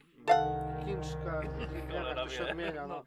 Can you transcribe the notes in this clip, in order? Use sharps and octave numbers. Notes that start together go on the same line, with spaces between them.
C2 D#3 A4 F5 F#5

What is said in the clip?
Wi- wikinczka, wiking, nie wiem Cholera jak to się odmienia, no.